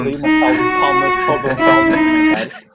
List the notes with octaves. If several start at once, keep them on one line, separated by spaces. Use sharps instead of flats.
D#4
F#4
E4
D#4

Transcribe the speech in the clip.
a todos aí uma salva de palmas para o Gonçalo nos comentários.